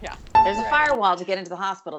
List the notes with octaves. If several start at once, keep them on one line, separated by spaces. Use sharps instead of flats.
A5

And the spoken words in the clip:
Yeah. There's a Right. firewall to get into the hospital.